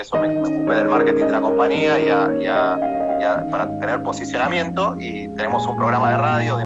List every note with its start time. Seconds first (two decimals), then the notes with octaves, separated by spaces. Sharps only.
0.14 D#3 D#5
0.41 C#4
0.67 G#3 C#5
0.95 C#4 A#4
1.21 C#4 D#5
1.48 C#4 A#4
1.75 D#3 A#4
2.01 C#4 A#4
2.28 A#3 C#5
2.55 C#4 D#5
2.82 C#4 F5
3.00 D#5
3.09 C#4 F5
3.35 D#3
3.62 G#2
3.89 C#4
4.16 C#4
4.42 F2 F5
4.70 C#4
4.96 G#3
5.23 G#3
5.50 A#2 G#5
5.76 A#2
6.03 A#2 F5
6.30 A#2